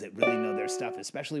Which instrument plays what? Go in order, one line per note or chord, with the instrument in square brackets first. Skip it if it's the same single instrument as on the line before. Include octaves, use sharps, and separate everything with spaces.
[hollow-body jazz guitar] F#4 D5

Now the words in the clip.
that really know their stuff, especially